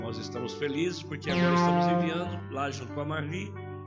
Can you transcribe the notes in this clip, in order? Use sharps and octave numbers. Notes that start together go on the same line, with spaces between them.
F3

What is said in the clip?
Nós estamos felizes porque agora estamos enviando, lá junto com a Marli,